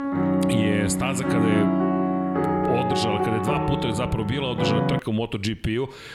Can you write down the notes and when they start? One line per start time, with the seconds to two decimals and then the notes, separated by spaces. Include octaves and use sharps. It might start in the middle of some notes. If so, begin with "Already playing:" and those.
Already playing: C#4
0.12 F#2 D#3 F#3
1.23 F#2 D#3 F#3 C#4
1.51 E4
1.80 F#4
2.35 F#2 D#3 F#3 G#4
2.64 G#4
2.90 F#4
3.19 F#4
3.46 D#2 D#3 F#3 A4
4.58 E2 C#3 F#3 B4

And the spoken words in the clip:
je staza kada je održala, kada je dva puta zapravo bila održana trka u MotoGP-u,